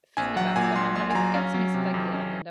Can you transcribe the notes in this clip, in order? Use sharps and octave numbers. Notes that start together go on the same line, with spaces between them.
A#1 G#5
F#3 F#5
A#2 G#5
A#1 C6
A#1 C6
G#5
F#3 A#5
C#4 F5
F#3
C3
F2
C#4